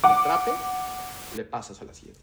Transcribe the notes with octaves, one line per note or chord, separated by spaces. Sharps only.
F#5 D6